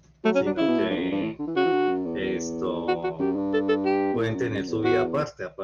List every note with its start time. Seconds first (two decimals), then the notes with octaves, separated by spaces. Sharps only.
0.24 F#3 A3
0.35 C#4
0.46 D4
0.57 C#3 E4
0.68 B2
0.79 A2
0.90 G2
0.96 E2
1.00 F#2
1.12 G2
1.22 A2
1.39 D3
1.48 E3
1.56 C#3 F#4
1.65 E3
1.72 D3
1.88 F#2
2.06 E2
2.21 E2
2.88 F#4
3.04 F#4
3.20 F#2 G4
3.36 G2
3.53 A4
3.69 A4
3.85 G4
4.14 B2
4.19 A2
4.35 F#2
4.51 F#2
4.68 E2
4.84 E2 F#4